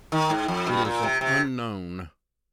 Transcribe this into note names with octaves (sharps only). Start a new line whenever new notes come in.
D#3
G#2
F2
G2
A#2
C3
C3